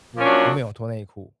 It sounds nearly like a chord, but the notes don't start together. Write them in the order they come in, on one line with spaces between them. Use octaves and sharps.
A#3 F3 C#4 F#3 D4